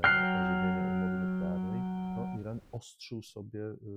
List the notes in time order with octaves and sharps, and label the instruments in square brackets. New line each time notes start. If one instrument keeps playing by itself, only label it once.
[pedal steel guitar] F#3 G5 [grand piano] F6 F#6 C7